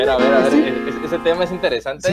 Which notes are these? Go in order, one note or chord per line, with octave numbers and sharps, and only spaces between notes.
A#3 C4 F4 G#4